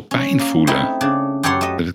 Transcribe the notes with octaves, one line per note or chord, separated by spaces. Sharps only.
C#4
A#3
A3 C4 D#4 E4
C#3 D4
F#2 G4 A4 C#5 F#5 C6
A3 D#5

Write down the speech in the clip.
pijn voelen. Dat